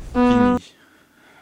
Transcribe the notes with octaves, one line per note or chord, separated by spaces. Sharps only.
B3